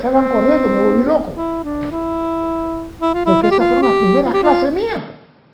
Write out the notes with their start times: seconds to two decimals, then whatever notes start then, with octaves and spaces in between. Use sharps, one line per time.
0.12 C4
1.36 E4
1.64 D4
1.91 E4
3.01 E4
3.14 F4
3.26 E4
3.42 F4
3.51 G4
3.59 F4
3.82 G4
4.25 F4
4.33 G4
4.43 F4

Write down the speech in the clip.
salgan corriendo, me volví loco. Porque esas fueron las primeras clases mías.